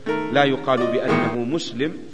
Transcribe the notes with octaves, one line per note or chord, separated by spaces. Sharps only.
D#3 A3 A#4
F4 D5 D#5
A2 D#3 E3 G#3 G5 C#7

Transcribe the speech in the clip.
لا يقال بأنه مسلم